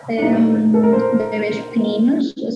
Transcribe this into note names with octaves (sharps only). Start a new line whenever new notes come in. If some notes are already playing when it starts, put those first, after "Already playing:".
D4
A#2 G3 D#4
A4
A#4
C5